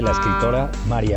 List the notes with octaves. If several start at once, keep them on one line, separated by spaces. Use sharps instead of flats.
G3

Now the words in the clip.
la escritora María